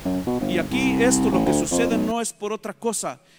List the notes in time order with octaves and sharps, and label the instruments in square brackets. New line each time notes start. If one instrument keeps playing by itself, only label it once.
[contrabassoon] F#2
B2
G1
C2
A1
D2
F2
B1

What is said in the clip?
Y aquí esto lo que sucede no es por otra cosa,